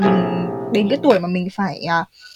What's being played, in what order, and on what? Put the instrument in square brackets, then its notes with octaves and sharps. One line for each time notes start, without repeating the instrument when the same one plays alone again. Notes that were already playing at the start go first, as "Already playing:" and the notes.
[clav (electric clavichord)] A#1 A2 C3 G#4 G#5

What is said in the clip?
mình đến cái tuổi mà mình phải à,